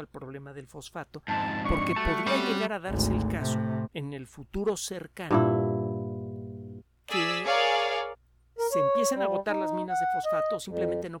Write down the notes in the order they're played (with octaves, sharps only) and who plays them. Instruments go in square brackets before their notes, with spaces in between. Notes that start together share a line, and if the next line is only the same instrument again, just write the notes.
[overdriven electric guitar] F2 G#2 [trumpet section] A5
[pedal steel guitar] D4 [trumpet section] C#6
[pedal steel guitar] G3 F#4 A5 [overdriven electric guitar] A3
[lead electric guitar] G3 [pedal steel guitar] C4 C#4 F#4
[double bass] G#1 D2
A2 C3
[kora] G2 A#2 E4
[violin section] G#4 D5 E6 B6
G#4 A#4 C#5 D5 F5
[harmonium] A#4
C#5
G3
D#4
F#5
D#5
F2